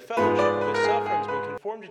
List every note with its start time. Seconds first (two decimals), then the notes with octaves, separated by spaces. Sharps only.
0.17 G#2 F3 G#3 B3 B4
0.39 D5
0.61 B4
0.74 A#4
0.84 G#4
1.06 G#4
1.28 B4